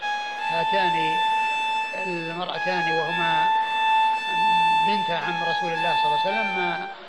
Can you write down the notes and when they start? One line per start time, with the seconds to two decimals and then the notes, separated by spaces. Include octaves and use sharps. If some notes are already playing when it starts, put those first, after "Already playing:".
Already playing: G#5
0.41 A5
2.55 G#5
3.08 A5
3.62 A5
4.15 A5
5.22 G#5
5.76 A5
6.30 G5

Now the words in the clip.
هاتان المرأتان وهما بنت عم رسول الله صلى الله عليه وسلم